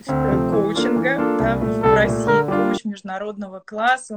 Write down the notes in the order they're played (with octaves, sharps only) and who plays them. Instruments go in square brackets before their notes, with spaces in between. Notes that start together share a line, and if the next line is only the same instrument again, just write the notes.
[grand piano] D2 [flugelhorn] C4
[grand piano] C3 F3 A3
E3
A#3 D4 F4 A4
E3
A#3 D4 F4 A4
C2
A#2 A3
[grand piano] C2 [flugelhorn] A4
[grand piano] A#2 A3
[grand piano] D3 [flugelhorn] A#4
[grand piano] G3 D4 F4